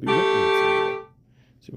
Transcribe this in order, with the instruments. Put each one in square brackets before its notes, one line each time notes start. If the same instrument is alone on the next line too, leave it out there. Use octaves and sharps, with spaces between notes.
[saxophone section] A3 G4